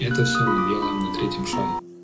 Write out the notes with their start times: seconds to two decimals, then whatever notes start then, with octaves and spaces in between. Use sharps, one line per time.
0.11 A#3 F#6
0.35 D#6
0.46 F4 G#4 B5
0.58 D6
0.82 D4 B5
1.17 F4 G#4
1.53 B3 A#5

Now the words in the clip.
Это все мы делаем на третьем шаге.